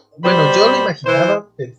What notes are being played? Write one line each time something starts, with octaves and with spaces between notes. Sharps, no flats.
B2 G3 C5 B5
E3 C5